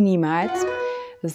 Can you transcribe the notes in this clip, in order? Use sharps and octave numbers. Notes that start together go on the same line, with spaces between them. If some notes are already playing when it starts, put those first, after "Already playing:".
F4
F#5
F#4
D#5
B4